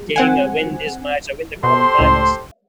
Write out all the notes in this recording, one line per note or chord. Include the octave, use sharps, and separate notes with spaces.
C4 F#5 G#5
B2 G4 A4 C5 C6
C#2 A2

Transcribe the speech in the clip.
game. I win this match. I win the quarterfinals.